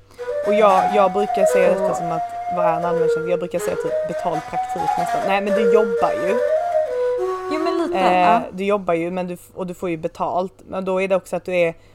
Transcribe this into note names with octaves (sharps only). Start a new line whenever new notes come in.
B4
D5
D#5
F5
G#5
F#5
F#5
F#5
F5
D#5
B4
D5
D#5
F#5
F5
D#5
F5
B4
A#4
G#4
A#4
B4
D#5
D#5
F5
F#5
G#5
F#5
F5
F5
D5
D5
A#4
D5
B4
D5
D#5
F5
D#5
B4
F#4
F4
F4
D#4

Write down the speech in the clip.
Och jag, jag brukar säga detta Och- som att vad är en allmän tjänst? Jag brukar säga typ betald praktik nästan. Nej men du jobbar ju. Jo men lite. Eh, ja. Du jobbar ju men du, och du får ju betalt. Men då är det också att du är